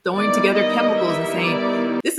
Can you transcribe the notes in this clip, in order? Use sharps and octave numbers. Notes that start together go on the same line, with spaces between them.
D#3 G3 B3 E4 D5
D#5
E5
D5